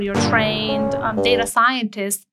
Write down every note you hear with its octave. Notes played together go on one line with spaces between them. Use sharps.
G2 A#2 D3
C#4
G2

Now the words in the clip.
your trained um, data scientist